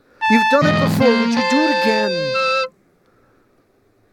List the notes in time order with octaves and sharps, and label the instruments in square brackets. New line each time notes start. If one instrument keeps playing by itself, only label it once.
[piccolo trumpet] A5
[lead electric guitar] E2 G#2 [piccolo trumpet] D#5
[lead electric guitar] A#3 [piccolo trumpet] C5
[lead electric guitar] C5 [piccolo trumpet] A5
[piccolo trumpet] E6